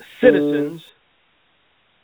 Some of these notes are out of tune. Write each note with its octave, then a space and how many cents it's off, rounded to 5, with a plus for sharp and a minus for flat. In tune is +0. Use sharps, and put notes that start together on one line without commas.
D3 -10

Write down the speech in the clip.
citizens